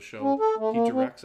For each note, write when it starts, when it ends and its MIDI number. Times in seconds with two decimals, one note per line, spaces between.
0.21 0.33 61
0.39 0.55 69
0.58 0.69 57
0.72 0.88 58
0.92 1.03 60